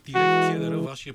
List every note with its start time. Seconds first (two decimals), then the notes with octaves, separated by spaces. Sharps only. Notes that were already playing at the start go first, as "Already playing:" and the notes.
0.15 E3 G#3 F#4